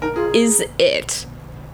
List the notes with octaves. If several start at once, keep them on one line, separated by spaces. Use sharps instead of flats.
D#4 A#4
F4 G#4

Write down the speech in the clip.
is it?